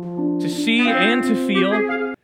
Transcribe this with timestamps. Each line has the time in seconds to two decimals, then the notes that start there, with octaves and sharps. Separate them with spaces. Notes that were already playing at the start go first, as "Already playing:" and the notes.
Already playing: F3
0.17 D4
0.52 D4
0.78 B3
0.85 C4 F4
1.21 C4
1.54 C4 G4
1.72 G#4
1.89 G#4 F5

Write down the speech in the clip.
to see and to feel